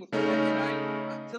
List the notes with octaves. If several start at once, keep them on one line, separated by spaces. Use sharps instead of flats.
C#3 A3 C#4 D#4